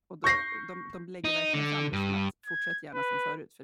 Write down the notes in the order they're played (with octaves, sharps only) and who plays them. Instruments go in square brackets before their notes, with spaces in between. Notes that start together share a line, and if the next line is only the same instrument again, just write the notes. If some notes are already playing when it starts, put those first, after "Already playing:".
[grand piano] C#6 G6 A#6 C7
[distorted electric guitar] D#4
D3
G2
[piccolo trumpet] G#6
B4